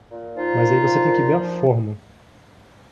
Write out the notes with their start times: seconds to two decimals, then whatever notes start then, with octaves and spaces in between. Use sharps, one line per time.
0.11 A#2
0.35 F3 D#4 F4
0.60 A#2
0.84 F3
1.07 A#2
1.32 F3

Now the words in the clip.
Mas aí você tem que ver a forma.